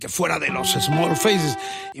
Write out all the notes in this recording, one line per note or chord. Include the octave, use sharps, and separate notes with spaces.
F#3 G4
E4 F4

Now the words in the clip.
que fuera de los Small Faces y